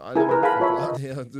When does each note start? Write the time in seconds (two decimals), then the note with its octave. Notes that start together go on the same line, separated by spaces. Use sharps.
0.15 E4 G#4 A#4 G#5
0.29 A#4 B4
0.42 G#4 F5 G#5 A5 B5
0.60 F4 C#5 E5 B5
0.79 A#4 D#5